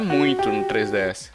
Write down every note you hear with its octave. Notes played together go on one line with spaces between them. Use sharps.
F#4
G4